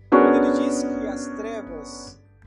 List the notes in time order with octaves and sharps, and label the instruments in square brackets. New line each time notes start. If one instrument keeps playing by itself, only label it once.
[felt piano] B3 C#4 D4 F#4 G#4 A#4